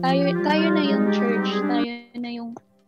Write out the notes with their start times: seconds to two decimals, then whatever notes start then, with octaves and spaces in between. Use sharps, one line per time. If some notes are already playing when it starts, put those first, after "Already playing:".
Already playing: F3
0.09 G4
0.23 G4
0.34 G3 F4
0.46 D#4
0.58 F4
0.83 G#3 D#4
1.06 G4
1.28 G3 D#4
1.35 B3
1.40 C4
1.51 G#4
1.62 D4